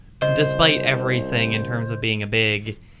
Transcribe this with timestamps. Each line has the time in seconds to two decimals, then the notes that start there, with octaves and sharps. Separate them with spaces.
0.22 C2 C#3 C5 D#5